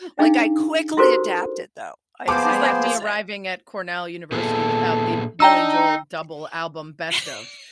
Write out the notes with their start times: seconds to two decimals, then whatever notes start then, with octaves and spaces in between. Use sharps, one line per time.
0.19 D4 D#4 G#4 F5
0.97 E4 F#4 G4 A4 A#4 C5
2.28 F3 A#3 B3 G#4 C5 A5 D6
4.32 A#2 B3 G#4 A4
5.40 D4 D#4 G5 A#5 E6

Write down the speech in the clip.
like I quickly adapted though I, This is I like have me arriving at Cornell University without the Billy Joel double album best of.